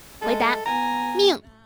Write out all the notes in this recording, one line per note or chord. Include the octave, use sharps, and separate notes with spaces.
G#3 A3 A4
B3 G#5 A#5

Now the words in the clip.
回答：命